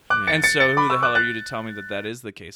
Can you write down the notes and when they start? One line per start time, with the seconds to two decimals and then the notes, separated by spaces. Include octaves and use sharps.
0.10 D6 F#6
0.27 A6 C#7
0.44 A6 C#7
0.60 A6 C#7
0.77 B5 D6
0.90 C#6 E6
1.03 D6 F#6
1.15 F#6 A6